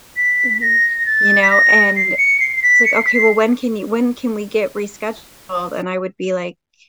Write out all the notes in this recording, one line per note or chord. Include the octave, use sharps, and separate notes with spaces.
B6
A#6
A#6
A6
B6
A#6
C7
C#7
C7
C7
B6
C#7
C7
B6
C7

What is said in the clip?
Mm-hmm. You know, and it's like, okay, well, when can you, when can we get rescheduled? And I would be like